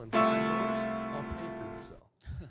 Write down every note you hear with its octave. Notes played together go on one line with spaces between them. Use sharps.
C2 A3 F4 E5 C#6 E6